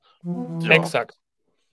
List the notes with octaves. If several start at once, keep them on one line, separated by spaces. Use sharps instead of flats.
F3
B3
E3